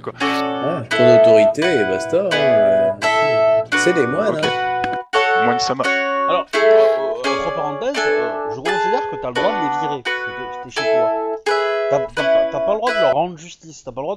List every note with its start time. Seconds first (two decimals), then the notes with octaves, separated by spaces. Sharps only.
0.20 C#4 F#4 A4 D5
0.91 B3 E4 A4
1.62 E4 B4 F#5
2.31 B3 E4 G#4 B4
3.02 E4 A4 E5
3.72 D4 F#4 B4
4.43 F#4 B4 F#5
5.13 F#4 A4 C#5 F#5
5.84 C#4 F#4 C#5 F#5
6.53 A3 E4 G#4
7.24 C#4 G#4 D5 G#5
7.94 D4 A4 E5 G#5
8.65 G#4 B4 E5 A5
9.35 B3 D4 F#4 B4
10.05 B3 F#4 B4
10.76 E4 A4 E5 G#5
11.46 G#4 B4 E5
12.17 C#4 E4 B4
12.87 E4 B4 E5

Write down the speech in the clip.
quoi. Ah, ton autorité et basta, hein, euh, et tout. C'est des moines, Ok. hein. Moine-sama. Alors, euh, euh, entre parenthèses, euh, je considère que t'as le droit de les virer, puisque t'es t'es chez toi. T'as t'as pas t'as pas le droit de leur rendre justice, t'as pas le droit